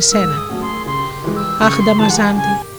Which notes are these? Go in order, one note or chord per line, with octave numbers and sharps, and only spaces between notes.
G#2 E6
D#6
F#3 A3 C#4 F#4
C6
C#3 C6
E3 G#3
E6
C#3 C#6
C6
E3 G#3 A5
F#5
G#5
C#3 G#5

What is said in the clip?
σένα. Αχ, Νταμαζάντη,